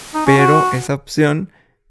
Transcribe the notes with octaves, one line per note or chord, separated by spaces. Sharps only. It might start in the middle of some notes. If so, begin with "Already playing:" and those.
D#4
C#4
F#4